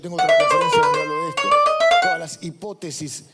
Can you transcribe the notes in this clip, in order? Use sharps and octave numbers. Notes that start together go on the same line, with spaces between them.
F#5
E5
D5
C5
B4
A#4
B4
C5
C#5
D5
D#5
E5
F5
F#5